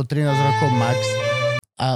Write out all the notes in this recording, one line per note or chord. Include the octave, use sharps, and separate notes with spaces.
A2 A4
C5
B2 D5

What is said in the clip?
13 rokov max, a,